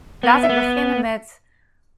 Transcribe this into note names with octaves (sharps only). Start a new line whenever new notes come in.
B3
E5
B3